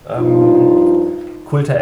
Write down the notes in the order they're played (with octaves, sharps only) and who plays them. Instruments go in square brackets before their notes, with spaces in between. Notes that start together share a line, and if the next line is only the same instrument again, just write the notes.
[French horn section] G2 F3 D#4 F4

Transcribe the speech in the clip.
Ähm, Kult der